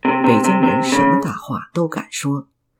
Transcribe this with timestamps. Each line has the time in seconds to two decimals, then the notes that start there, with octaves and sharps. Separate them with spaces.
0.05 C3
0.24 C3
0.44 C3
0.63 C3
0.92 C#3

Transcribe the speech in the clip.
：“北京人什么大话都敢说。”